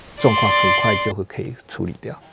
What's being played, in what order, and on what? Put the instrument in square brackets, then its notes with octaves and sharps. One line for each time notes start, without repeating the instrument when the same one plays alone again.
[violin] D5 C6